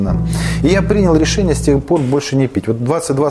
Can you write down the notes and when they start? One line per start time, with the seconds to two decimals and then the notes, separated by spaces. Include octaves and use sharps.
0.08 B1 A#2 E3 F#3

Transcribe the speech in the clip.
надо? И я принял решение с тех пор больше не пить. Вот 22